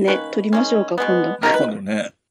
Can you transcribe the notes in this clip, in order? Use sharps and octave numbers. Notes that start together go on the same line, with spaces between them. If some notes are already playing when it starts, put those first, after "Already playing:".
D#3 A#3 C#4 B4
D#3 G#3 C#4
B2 G#3 B3
D#3 G#3 C#4 A#4
B4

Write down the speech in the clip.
ね、撮りましょうか、今度。今度ね、